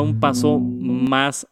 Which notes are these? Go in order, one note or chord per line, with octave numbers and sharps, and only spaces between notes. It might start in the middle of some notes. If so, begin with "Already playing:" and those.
Already playing: A2
F#3 B3
F#3
B3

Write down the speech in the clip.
un paso más